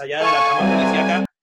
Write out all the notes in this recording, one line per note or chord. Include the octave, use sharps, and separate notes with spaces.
A4 F5 G#5 A5 C#6 C#7
C3 E3 F#3 G3 C4 A4 D#7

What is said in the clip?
allá de la trama policíaca